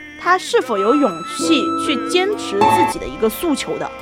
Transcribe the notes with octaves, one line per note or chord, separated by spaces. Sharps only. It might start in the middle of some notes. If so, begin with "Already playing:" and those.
E6
C#4 E4 B4
F#3 C#5 A5